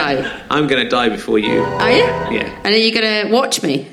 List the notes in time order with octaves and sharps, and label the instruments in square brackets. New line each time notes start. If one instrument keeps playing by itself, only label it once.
[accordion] E2 G2 C3 B4 A#5 F#6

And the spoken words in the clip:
die. I'm going to die before you. Are you? Yeah. And are you going to watch me?